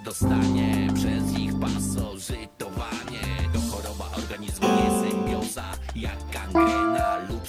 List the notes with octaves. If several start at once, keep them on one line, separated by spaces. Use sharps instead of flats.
G1 G2 B2 C4
C#2
C2
E2
A#3
A2 G3 B3 C4 F#4 G#5
E4 F5 D6